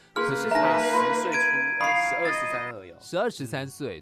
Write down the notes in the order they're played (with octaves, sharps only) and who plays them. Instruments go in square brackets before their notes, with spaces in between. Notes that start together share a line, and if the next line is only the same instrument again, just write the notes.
[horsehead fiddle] A#3 B4 [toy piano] G#4 C6 [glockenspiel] F6
[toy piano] D#4 E5 [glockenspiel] A#5 A#6
[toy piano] F4 C6
[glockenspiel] G#6 D7 D#7
[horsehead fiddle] F5 [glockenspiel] B5 C7 [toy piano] C#6 D#6
[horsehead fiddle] D#5 [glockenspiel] A6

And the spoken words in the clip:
可是他十岁出，呃，十二十三而已，十二十三岁。